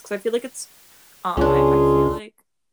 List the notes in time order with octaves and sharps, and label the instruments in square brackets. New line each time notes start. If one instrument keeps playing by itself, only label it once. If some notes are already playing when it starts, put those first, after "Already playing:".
[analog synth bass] C#2 [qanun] C#4 D4 [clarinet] F4 [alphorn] G#4